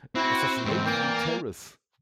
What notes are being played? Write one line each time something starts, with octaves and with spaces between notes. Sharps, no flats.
C4 E4 F#4
G#2 E3 C4
E3 A#3 D5 G5